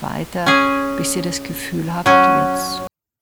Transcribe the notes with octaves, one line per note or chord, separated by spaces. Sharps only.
C#4 G#4
F#3 C#4